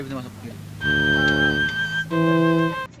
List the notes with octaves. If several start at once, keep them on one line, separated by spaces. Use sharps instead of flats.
D2 G6
E3 C5